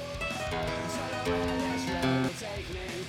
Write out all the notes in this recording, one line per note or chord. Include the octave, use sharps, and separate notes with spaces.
E5
D#5
E2
E3
D#5
F2
A#5
F#5
F3
C3